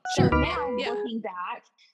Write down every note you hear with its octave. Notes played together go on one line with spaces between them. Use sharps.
F#5
G#2 C#3 E3 F#3 B3 F#4
D2 D#4 B4 B5 D6 F6
C6 D6
B4
G#4